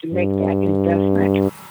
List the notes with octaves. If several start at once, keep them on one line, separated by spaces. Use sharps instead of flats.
G2